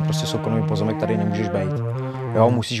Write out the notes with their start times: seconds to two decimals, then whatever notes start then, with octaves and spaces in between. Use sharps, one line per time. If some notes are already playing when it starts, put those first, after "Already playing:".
Already playing: D#3
1.03 F3
1.58 D3
1.76 A#2
1.95 C3
2.14 C3
2.27 A#2
2.41 A2